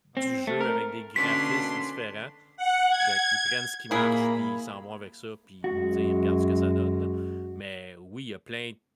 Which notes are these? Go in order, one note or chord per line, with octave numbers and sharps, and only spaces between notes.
C4
A3
A#4
B2 D3 A#3 C#4 D4 C6 B6
F#5
G#6
A#2 A#3 E4 G#4 B5
F#2 G#3 F#4